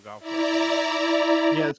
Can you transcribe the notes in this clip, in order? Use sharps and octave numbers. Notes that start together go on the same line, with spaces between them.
E4 D5 A#5